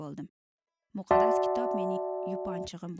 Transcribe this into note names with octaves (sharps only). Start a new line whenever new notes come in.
F#4 D5 E5 F#5 A5 C6